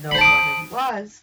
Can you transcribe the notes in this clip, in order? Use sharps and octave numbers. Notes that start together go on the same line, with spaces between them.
C5 A5 B5 D6 D#6